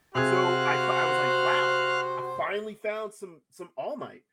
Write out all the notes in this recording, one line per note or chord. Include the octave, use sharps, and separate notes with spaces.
C3 F#4 G#4 C5 F5 F6 F#6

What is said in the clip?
So I, I was like, wow, I finally found some some All Might.